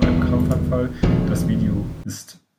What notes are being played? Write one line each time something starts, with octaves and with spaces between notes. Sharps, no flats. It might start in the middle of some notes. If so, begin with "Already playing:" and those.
G1 E2 B2 D#3
D#1 F2 B2 D#3